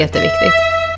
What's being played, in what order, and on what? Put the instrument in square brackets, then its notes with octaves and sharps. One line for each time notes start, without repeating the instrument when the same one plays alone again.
[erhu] E5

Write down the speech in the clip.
jätteviktigt.